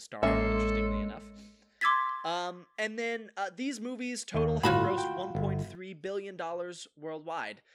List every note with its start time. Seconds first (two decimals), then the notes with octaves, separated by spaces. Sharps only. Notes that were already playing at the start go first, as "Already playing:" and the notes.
0.23 A1 G#3 A#3 C#4 A4 C#5 E5 C6
1.81 C6 D6 E6 G#6 A6 B6
4.34 D#2
4.63 G1 A2 F4 F#4 A5 B5
4.98 G5
5.35 G1